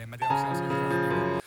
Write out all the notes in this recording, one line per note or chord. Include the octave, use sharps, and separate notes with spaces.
A5
C#3 G#5 A#5
F3
C#3
F3
F#2